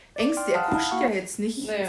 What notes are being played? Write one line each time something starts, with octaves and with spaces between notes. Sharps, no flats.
D5 D6
G5 C6 F6
F5 F#5 A5 D#6 F6 F#6
E4
A#3 F#4 F5 F#5 C#6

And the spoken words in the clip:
Ängste. Er kuscht ja jetzt nicht nee.